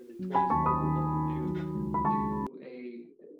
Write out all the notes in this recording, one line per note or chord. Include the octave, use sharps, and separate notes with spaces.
F#3
G#5 B5
D#2 A5 C#6
B5 D#6
D#3
D#3
F#3
C#2
B5
C#2 A5 C#6